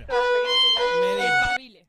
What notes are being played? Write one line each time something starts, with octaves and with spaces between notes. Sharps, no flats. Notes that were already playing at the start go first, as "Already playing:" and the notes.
B4
C6
B4
F#5